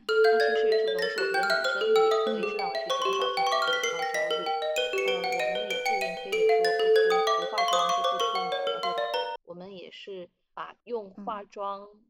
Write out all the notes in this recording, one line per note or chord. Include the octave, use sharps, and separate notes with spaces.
A4 F6
F5 G6
D5 G#6
A4
E5
C#5
A#6
A#4 A6
G4 F#6
G5 G6
F6
E5 F#6
C5 F6
A4
G5 E6
E5 D#6
C5
G#4
G5
E5
C5 C#6
G4 C6
C#6
B4
G5
C#6
E5 D6
F6
B4
B6
A#4 C7
G5 A#6
D#5 B6
A#4
G5
D#5
B4 D#7
G4 C#7
B4 D7
F#5
D7
D#5 D#7
B4
B4 D7
G5 C#7
E5 D#7
B4
A4 D7
F5
C5 A6
A4
C5 G#6
G5 D#6
E5 D6
C5
F5 C#6
C5 C6 D#6
D6
F5 C#6
C5 D6
A#4 C#6
F#5
C#5
A#4
F5 C6
D5
B4 A#5